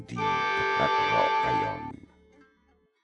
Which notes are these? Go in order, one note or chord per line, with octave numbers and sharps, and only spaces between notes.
A4 G5 D6